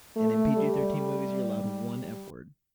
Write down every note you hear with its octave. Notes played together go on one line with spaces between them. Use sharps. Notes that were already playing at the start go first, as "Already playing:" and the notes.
A3
G3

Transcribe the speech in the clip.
and in PG thirteen movies, you're allowed one F word.